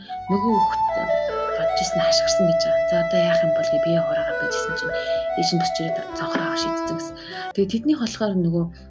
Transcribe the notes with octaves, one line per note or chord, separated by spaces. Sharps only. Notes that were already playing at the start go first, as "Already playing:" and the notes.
F#5
B5
A5
A5
E5
D5
A4
E5
E5
F#5
F#5
E5
B4
A4
B4
E5
E5
F#5
F#5
E5
F#4
E4
F#4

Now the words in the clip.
Нөгөө хүүхд бодож ирсэн хашгирсан гэж байгаа. За одоо яах юм бол гэ бие ураагаа байжсэн чинь ээж нь босч ирээд аваа шийдсэн гэсэн. Тэгээ тэдний болохоор нөгөө